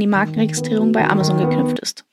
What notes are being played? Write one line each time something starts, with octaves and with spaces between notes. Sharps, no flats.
D#3
D#3
B3
F#3
D#3
D#3
B3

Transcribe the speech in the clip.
die Markenregistrierung bei Amazon geknüpft ist.